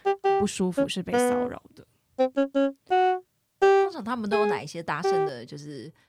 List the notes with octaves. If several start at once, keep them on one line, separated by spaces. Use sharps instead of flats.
G4
G4
C#4
B3
C4
C#4
C#4
F#4
G4
G#4
G4